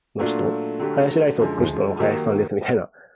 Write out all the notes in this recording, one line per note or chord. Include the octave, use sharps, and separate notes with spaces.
A#2 F#3 A3 D4 F4
D3 F#3 A3 D4 G4
F#2 D3 F3 G#3
D#3 F#3 A#3 D#4 G4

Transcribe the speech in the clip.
の人。ハヤシライスを作る人の林さんですみたいな